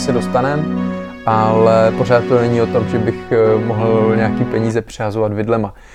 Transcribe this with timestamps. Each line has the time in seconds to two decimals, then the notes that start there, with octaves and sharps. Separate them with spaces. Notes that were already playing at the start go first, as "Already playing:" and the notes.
Already playing: F#2 F#3 B3 D#5
0.76 C#5
1.29 F#2 F#3 B3 G#4
1.83 F#4
2.37 F#4
3.44 B2 G#3 B3 F#4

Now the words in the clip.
se dostaneme, ale pořád to není o tom, že bych eh, mohl nějaký peníze přehazovat vidlema.